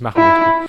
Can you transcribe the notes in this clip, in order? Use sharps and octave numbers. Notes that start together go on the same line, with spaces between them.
E4